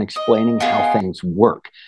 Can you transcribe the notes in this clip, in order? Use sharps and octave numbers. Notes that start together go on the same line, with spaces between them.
D#5
B3 F4 G#4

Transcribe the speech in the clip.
explaining how things work.